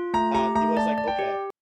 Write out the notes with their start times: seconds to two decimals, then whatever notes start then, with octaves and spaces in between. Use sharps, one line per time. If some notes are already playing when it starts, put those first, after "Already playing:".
Already playing: F4
0.14 A3 A#5
0.34 G4 A#5
0.55 A3 A#5
0.77 D5 A5
0.98 D5
1.08 G5
1.19 G4